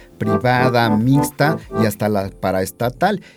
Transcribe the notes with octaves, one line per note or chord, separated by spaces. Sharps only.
G2 E3 A3 G4
G2 E3 A3 G4
D2 D3 B3 D4
D2 D3 B3 D4
A2 E3 A3 G4
A2 E3 A3 G4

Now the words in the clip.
privada, mixta y hasta la paraestatal